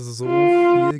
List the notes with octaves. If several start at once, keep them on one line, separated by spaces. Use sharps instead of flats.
F4